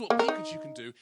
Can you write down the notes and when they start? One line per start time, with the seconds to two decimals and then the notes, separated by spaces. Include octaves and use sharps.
0.10 A#3
0.19 A#4
0.28 D#4